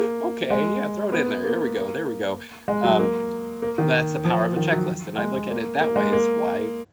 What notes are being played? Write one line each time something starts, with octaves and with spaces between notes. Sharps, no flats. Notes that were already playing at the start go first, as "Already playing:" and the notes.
Already playing: A#3
G#3
B3
A#3
A#3
G#3
F#3
A#3
A#3
D#3
F3
D#3
F#3
G#3
A#3
A#3
G#3
A#3